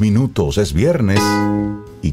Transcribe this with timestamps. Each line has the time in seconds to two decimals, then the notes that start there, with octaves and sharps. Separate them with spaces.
1.16 G#2 G#4 B4